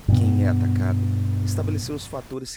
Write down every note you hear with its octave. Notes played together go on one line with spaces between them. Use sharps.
G2 B2 B3